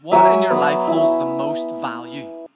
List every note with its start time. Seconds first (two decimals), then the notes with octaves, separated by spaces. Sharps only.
0.12 F#3 E5 G#5
0.50 B3
0.88 E4